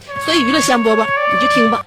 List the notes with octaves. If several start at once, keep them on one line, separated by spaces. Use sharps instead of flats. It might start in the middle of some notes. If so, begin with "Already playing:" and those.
C#5
D5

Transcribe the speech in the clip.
所以娱乐香饽饽，你就听吧。